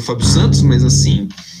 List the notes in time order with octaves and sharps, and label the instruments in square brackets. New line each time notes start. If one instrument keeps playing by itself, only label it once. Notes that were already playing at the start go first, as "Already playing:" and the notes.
[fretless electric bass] C#2 G2 C#3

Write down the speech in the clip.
Fábio Santos, mas assim,